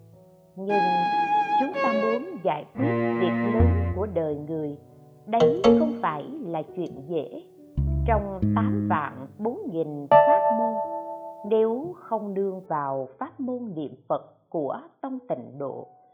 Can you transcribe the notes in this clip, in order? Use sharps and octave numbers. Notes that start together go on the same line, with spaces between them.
G#5
C#5
A#2
F2
D#3
A#3 C#4 A4
C#2
G#2
D5 E5 A5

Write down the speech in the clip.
Nhưng chúng ta muốn giải quyết việc lớn của đời người. Đấy không phải là chuyện dễ. Trong tám vạn bốn nghìn pháp môn, nếu không đương vào pháp môn niệm phật của tông tịnh độ,